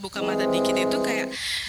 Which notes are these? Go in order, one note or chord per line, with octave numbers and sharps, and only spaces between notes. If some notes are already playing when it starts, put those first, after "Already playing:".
E3 G3 G#3 C4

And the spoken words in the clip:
buka mata dikit itu kayak